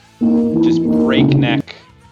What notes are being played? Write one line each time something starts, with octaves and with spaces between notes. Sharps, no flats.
A#3 D#4
E3
A#3 D#4
C#3